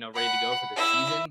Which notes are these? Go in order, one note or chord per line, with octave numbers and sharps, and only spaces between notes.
F#5 B5
E4 E5